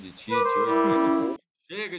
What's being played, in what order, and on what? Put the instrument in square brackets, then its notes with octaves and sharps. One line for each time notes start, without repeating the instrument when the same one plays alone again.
[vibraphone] A#4 D6 [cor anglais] B4
[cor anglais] C5
[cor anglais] G3 [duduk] E4
[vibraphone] C#4